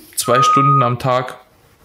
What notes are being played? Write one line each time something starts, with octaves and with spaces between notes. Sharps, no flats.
D#6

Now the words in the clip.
zwei Stunden am Tag